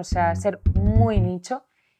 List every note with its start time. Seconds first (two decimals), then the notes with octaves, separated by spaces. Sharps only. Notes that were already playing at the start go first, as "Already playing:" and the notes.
0.12 F#2
0.66 F2
0.76 F#2
0.86 G2
0.96 G#2
1.16 A2